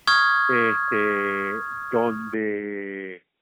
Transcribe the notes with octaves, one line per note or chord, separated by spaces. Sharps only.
C#6 D#6 F6 G#6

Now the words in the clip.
este, donde